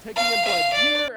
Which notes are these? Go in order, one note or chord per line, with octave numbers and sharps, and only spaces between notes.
F5
F5
D5